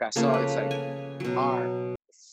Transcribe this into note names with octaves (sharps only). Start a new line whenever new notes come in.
C#3 F3 A3 A#3
B4
G#5
B2 F#3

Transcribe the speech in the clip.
I saw it's like our